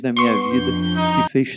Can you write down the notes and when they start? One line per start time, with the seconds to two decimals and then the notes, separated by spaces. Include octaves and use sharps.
0.17 B3 C6 C#6
0.51 F2 D4 G6
0.96 D#4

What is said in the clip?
da minha vida, que fez